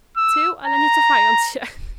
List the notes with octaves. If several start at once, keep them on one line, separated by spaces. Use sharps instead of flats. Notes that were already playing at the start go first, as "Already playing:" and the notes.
E6
A#5